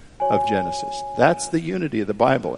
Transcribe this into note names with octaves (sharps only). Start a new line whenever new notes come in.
F#4 C#5 G#5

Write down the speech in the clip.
of Genesis. That's the unity of the Bible.